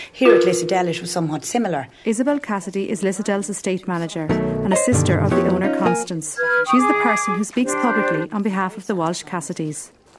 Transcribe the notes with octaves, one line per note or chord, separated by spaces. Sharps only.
F4 A#4 B4
B1 B2 D#3 F#3 A3
C5 C#5 D#5 A#5
G2 B2 D3 D#3
F2 F3 B3 E4 G4 C#5
C#4 D#4 F4
A#3 A#4 G#5
B4 F6 G#6
G5 C#6 D#6
G#4 D6
D4 G4 C5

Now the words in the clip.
Here at Lissadell, it was somewhat similar. Isabel Cassidy is Lissadell's estate manager and a sister of the owner, Constance. She's the person who speaks publicly on behalf of the Walsh Cassidys.